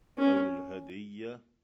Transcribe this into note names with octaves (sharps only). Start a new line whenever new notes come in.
C#4